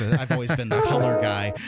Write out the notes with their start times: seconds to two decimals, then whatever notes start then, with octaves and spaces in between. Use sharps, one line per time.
0.71 G#4
0.78 A4
0.86 F4
0.93 B3
1.00 D#4